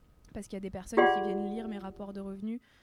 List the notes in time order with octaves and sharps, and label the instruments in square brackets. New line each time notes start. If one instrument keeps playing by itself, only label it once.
[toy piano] F4 G4 G#4 D5 F#5 C6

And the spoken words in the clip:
Parce qu'il y a des personnes qui viennent lire mes rapports de revenus